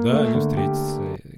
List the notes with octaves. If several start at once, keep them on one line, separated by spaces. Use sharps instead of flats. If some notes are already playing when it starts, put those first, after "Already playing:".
Already playing: A#3
A3
D3
G4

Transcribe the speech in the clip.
Да, они встретятся.